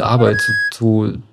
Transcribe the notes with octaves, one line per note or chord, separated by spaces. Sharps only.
D#6
D6
F5
D#5
G#6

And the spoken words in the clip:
Arbeit zu, zu